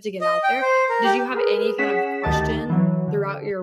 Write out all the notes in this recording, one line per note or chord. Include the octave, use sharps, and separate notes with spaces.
D#5
G5
C5
A#4
G4
G#4 A#4 B4
C#4 G#4 F#5 B6 E7
D2 D#3 G4 D#5 A5 A6
E3 F#3
D3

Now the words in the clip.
to get out there. Did you have any kind of question throughout your